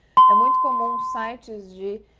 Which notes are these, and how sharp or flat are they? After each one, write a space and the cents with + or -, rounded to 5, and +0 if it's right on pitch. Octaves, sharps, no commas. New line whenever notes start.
C6 -30